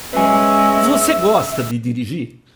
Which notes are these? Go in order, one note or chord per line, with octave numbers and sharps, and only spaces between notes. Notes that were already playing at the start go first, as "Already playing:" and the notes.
G#3 C#4 B4 E5 G#5